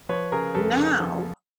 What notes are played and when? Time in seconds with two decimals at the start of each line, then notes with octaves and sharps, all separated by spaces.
0.09 F3 B4 C#5
0.32 C#3 G#4 A#4
0.54 F2 A4 B4
0.77 C#3
1.00 F3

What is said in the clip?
Now,